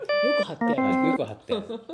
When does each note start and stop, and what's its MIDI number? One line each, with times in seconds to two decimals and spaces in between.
0.09 0.43 74
0.61 0.73 58
0.78 1.16 60